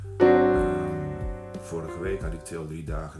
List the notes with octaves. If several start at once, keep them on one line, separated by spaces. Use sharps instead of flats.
F#3 C4 D4 F#4